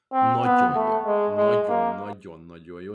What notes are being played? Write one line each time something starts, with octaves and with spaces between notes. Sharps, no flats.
C4
B3
A3
G#3
G#3
A#3